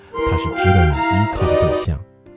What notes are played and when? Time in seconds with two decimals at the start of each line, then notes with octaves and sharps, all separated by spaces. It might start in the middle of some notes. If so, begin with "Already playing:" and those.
0.14 E3 A#4 C6
0.53 F#4 F5 G5
0.93 E4 F5 A#5
1.36 D#4 F#4 G4 B4 D5 D#5